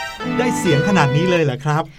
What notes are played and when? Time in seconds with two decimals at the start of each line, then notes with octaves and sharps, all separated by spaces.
0.20 A2 E3 B3 D4 A4
0.65 E2 B2 F#3 B4